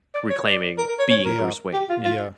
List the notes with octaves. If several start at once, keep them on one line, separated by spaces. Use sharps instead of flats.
D5
C#5
D5
A#4
A#4
C#5
C#5
A#4
G4
F4
F4